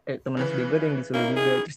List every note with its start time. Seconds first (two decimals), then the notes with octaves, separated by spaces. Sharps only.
0.37 C#3 E3 B4
1.14 A#3 C#4 D#4 E4
1.36 G#4